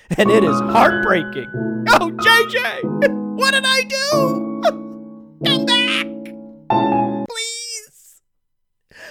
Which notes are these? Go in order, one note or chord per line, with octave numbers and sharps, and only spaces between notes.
B2 G#3 C#4 E4 C#6
D#6
E6
G#6
F#6
B2 A3 E4
D#6
D#3 G#3 B3 D#4
D#3 A3 C#4 E4 C#6
D#3 A3 C#4 E4
B2 G#3 C#4 E4 A5
G#5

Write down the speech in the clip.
and it is heartbreaking. Oh, JJ, what did I do? Come back, please.